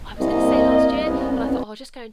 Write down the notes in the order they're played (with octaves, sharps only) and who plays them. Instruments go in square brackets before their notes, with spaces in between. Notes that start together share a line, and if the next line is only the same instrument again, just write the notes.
[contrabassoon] C2 [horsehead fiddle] A#3 D#5
[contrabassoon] C2 [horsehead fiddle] B3 C#4